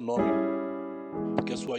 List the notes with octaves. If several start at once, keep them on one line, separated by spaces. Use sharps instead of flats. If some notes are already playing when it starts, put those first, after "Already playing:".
G3 C#4 E4 G#4
E3 G#3 B3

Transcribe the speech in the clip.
nome, porque a sua